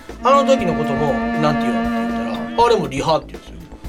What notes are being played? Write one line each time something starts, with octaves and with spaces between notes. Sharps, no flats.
A#3 D5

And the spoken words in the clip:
あの時のこともなんて言うのって言ったらあれもリハって言うんですよ